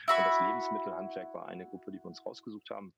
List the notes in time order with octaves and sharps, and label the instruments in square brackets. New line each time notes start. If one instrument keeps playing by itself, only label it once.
[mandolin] E4 F#4 B5